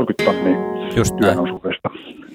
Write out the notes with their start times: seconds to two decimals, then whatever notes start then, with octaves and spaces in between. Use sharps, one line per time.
0.19 G#3 A#3
0.41 F#3
0.63 F#3
0.84 F#3
1.06 F#3
1.28 F#3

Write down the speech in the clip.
tonnia Just työn osuudesta.